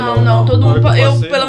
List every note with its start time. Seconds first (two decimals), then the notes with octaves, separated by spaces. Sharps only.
0.16 A#2
0.53 G#2
0.64 A#2
0.77 A#2
0.85 G#2
0.90 A#2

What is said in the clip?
Não, não, todo Na mundo. que eu passei, pelo não.